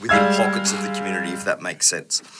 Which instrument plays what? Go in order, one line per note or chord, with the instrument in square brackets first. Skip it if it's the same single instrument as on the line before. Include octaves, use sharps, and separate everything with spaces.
[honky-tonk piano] G3 G#3 F5 E6 G#6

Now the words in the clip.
within pockets of the community, if that makes sense.